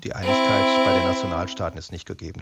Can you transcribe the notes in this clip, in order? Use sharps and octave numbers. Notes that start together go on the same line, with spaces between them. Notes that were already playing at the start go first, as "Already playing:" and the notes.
C4 E4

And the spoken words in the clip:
Die Einigkeit bei den Nationalstaaten ist nicht gegeben.